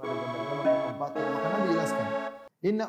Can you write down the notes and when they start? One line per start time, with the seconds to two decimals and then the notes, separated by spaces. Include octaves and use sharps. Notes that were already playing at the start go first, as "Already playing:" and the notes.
0.03 C#3 E4 G#4 C#6
0.65 C#4 D#5 B5
1.15 A3 C#4 D#4 A#4 C#5 F5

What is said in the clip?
ada gambar-gambar patung-patung. Maka Nabi jelaskan, Inna